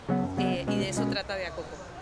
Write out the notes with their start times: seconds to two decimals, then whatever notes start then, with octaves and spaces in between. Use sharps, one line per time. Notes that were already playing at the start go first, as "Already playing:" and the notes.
0.09 C#3 F#3 B3
0.23 F#2
0.37 C#3 F#3 B3
0.53 C#2
0.67 B2 G#3 C#4
0.82 C#2
0.97 B2 G#3 C#4